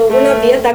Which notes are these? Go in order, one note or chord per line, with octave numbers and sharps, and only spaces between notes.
A3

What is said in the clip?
una pieza